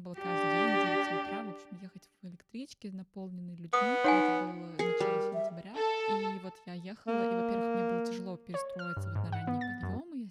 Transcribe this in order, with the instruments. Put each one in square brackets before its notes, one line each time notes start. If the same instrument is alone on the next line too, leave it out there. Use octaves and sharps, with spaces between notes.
[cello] D4 G4
[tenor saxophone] B3 [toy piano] D#6
[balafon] D#4 [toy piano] C#5 F#5 G#5
[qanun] G#4 [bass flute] A#4
[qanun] G3
[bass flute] E5
[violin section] A4
[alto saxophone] A#3
[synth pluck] C#5
F6
G2
G#2
F#5
B3
A6
F#2